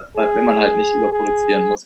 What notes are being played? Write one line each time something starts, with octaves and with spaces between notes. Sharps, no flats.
G#4
G#4